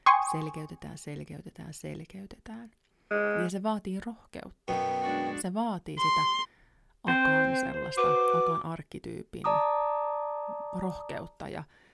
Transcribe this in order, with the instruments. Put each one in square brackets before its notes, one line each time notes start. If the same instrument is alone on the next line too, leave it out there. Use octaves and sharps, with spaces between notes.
[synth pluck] G5 G#5 C6 C#6 D#6
[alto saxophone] G#3
[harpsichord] F#2 B2 [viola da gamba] B3 [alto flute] G5
[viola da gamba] G#3 D4 F#4
[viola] C6
[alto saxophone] C4 [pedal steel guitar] C5
[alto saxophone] F#4 [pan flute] B4 [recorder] D6
[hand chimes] D5 A5 A#5 D6 D#6